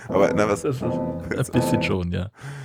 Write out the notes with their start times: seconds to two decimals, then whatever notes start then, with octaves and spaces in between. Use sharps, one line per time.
0.09 F1 F2 E3 B3
0.81 F1 F2 E3 B3
1.54 F1 F2 E3 B3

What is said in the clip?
Aber na, was, Das ist ein bisschen schon, ja.